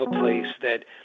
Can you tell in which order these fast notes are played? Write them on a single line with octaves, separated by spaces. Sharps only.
B3 F#3 G#4 F#4 C#4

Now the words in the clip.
a place that